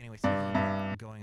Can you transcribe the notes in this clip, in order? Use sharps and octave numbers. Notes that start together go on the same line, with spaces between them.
G2 D5
G2 E5